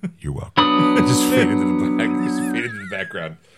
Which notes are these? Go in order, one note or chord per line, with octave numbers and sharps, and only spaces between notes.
F#3 B3 D4 B5 D#6